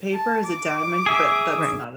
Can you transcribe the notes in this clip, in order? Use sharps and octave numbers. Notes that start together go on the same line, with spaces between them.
A5
D6
G#4 E5